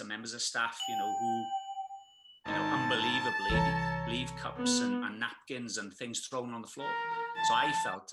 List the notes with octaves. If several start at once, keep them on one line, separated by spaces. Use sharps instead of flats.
G5 F#7
G#1 D#4 A5
C2 E3 A4 C#5 A#5
B3
A#4
A5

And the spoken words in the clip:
and members of staff, you know, who, you know, unbelievably leave cups and, and napkins and things thrown on the floor. So I felt,